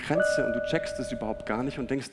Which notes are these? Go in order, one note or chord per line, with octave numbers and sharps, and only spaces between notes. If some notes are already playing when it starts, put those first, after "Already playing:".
D5 D#5 F#6